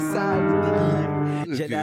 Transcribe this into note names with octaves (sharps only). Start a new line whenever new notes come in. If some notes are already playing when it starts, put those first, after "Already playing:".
Already playing: D#3
G3
G2
G#3
D3
D3
D3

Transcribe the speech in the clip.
ça le délire. J'allais Ok.